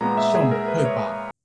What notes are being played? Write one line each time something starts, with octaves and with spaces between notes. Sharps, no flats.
A#2 G#3 B3 A#5
E5
G#4
A#4
B4
C#5